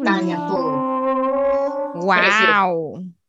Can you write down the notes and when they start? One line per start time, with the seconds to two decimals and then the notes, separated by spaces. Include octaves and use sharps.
0.01 D#4
0.06 E4
0.31 D4
0.56 C4
1.30 C#4
1.67 D4